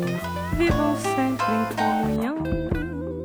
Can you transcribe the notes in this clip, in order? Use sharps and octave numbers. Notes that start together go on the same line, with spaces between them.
D#5
B4
C#5 F#5
G4
A4 B4 C5 F5
D#4 F#5 G5